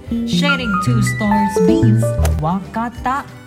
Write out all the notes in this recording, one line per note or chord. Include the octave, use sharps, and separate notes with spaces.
A#3
F3
F6
D#6
B2
B6
A5
A4
E4
A#2
D5
D#2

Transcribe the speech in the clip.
Shading two stars means wakata.